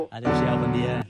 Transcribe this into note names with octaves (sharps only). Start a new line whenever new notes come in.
E2 D3 F#3 D5